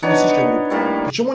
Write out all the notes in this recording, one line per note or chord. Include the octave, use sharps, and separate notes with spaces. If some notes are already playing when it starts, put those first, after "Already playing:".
B3 D4 D#4 C#5
A2 G3 A#3